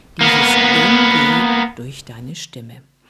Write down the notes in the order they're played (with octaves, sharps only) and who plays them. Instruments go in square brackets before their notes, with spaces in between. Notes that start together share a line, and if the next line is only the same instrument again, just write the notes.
[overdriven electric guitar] A#3 B3